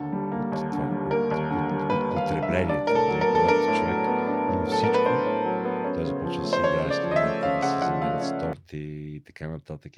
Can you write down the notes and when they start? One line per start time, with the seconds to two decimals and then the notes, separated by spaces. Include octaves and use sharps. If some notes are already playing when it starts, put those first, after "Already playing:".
Already playing: D#2 D3 A#3 A4
0.12 G3
0.32 A#3
0.52 D#2
0.72 D3
0.91 G3
1.11 A#3 A#4
1.31 D#2
1.50 D3
1.70 G3
1.89 A#3 B4
2.10 D#2
2.17 F5
2.29 D3
2.43 E5
2.49 G3
2.69 D4 D5
2.87 A2 A#4
2.95 A4
3.09 F#3
3.21 A#4
3.28 B3
3.35 A4
3.48 D4 A#4
3.67 A2
3.87 F#3
4.07 B3
4.27 D4
4.47 A2
4.66 F#3
4.72 A4
4.83 B3 A#4
4.94 B4
5.06 D4 C5
5.25 A2
5.45 F#3
5.65 B3
5.84 C#4
6.05 C#3
6.24 F3
6.44 A3
6.53 C5
6.64 C#4 C#5
6.83 C#3
6.90 D5
7.03 F3
7.11 D#5
7.16 E5
7.23 A3
7.43 C#4 F5
7.62 C#3 F#5
7.82 F3 F#5
8.02 A3 F5
8.22 C#4